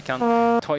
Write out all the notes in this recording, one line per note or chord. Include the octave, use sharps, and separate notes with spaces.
A#3